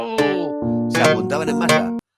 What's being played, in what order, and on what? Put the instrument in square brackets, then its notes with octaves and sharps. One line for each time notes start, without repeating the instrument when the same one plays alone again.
[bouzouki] D3 [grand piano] D4
[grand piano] A#2
[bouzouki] E3
[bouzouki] D#3 [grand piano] F#3
[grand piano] A#3
[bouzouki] D#3